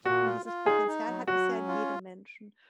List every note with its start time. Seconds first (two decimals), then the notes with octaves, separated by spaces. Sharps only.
0.05 A#2 F#4
0.25 F4
0.46 F4
0.66 D#4 G#4
0.88 D#4
1.08 F#3
1.27 F#3 F#4
1.49 C#4
1.68 F4